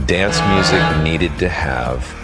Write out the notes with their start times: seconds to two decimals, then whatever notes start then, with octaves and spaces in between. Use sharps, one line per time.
0.28 D3 E3
0.56 D#3 F3
0.69 D3 E3